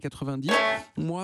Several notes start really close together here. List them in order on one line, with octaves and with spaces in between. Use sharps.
C#5 A3 C#4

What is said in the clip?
90. Moi,